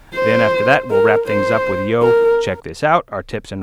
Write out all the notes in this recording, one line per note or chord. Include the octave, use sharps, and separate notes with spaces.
C5
A#4
C5
A#4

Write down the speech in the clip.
Then, after that, we'll wrap things up with Yo, check this out, our tips and